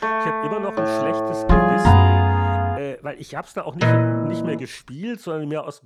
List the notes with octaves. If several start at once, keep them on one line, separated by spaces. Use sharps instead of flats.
A3
A2
F3 G3 F4 G#4
F#2 A3 B3 F5 A#5
A#2 E3 D#5